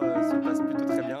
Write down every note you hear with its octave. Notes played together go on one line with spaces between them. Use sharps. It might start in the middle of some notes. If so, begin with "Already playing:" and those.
E4
D#4
C#4
D#4
D#4
C#4
E4